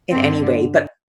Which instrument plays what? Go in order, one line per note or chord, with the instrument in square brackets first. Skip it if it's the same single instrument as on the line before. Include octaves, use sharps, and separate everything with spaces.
[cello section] G2 D3 C4